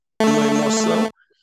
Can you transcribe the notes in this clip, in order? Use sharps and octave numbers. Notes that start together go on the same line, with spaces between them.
A3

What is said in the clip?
uma emoção